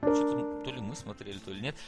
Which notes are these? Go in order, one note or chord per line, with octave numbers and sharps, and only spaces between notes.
D4 A#4